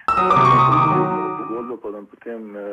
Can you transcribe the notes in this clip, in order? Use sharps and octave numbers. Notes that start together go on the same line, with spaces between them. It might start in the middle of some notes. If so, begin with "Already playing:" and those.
E6
F#3 D#6
D6
C3
C#6
C3
D#6
D#3 D6
F#3